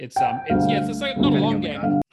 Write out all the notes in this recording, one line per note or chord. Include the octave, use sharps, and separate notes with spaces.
G5
D2 D3 G3 F5
D2 D3 G3
D3 G3 F5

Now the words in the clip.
It's um, it's yeah, it's, it's like not a long game.